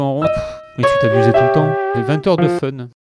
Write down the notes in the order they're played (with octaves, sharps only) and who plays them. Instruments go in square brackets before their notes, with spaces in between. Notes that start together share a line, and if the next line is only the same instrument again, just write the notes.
[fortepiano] D#5 E6
[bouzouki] C#5
[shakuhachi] G4
[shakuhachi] G4 [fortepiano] E5
[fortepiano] F3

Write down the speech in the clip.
en rond. Mais tu t'amusais tout le temps. C'est 20 heures de fun.